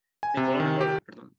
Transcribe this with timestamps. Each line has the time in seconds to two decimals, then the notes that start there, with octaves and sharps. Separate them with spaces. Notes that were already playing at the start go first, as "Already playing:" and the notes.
0.23 G#5
0.37 C3
0.60 D#3
0.81 G4